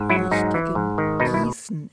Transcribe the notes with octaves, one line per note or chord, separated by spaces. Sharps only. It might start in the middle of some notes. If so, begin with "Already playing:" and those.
Already playing: G#2
F#3 E4
G#2 D#4
E3
G#2
D#3
B2 D#4
E4